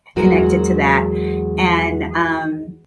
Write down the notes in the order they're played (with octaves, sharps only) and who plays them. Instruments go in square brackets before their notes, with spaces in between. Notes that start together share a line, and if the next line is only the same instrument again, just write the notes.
[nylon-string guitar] E2 F#3 G#3 F#4 A#4